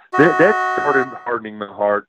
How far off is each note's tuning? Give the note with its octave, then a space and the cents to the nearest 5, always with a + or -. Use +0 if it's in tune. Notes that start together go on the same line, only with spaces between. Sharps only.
F#4 +0 D#5 +35